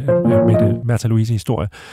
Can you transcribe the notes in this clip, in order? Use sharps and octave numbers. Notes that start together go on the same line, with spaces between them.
F3 C5
A#2
C#5
F3
D#5
A#2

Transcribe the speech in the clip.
øh, Mette Martha Louise historie,